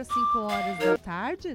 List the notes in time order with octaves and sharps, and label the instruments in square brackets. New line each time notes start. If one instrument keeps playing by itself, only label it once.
[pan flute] D6
F5
[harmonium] F#3 D#4 A#4 [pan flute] C#5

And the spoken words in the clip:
às 5 horas da tarde,